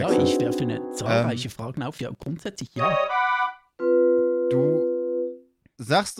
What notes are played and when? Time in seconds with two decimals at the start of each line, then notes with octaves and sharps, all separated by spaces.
0.06 C4 D4 D#4 F#4 G#4 B4
2.78 G3 C#5 D#5 D#6
3.09 F#5 B5 D6
3.79 C4 F4 B4